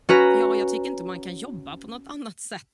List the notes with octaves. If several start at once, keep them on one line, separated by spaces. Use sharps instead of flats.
C#4 F#4 B4 A#5